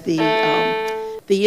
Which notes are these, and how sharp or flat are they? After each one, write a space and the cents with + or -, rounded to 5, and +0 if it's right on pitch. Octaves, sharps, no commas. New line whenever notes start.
A3 +0